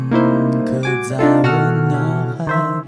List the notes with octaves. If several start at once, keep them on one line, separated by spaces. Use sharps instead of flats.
A#3 D#4 E4 C5
F#4 G#5 D6
D4 D#4 F4 A4
B2 F#4 A4 F#5 F6
D#3 C5 E5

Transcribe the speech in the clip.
在我脑海，